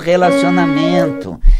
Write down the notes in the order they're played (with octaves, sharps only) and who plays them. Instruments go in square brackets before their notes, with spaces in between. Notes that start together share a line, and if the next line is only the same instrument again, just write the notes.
[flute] A#4
[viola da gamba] C#4 [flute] C#5
[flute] D#5
C#5
A#4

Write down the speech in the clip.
relacionamento,